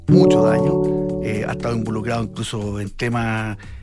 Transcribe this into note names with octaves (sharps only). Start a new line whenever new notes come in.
D3 F#3